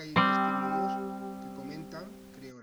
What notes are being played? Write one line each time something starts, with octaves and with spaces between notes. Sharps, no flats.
G3 C4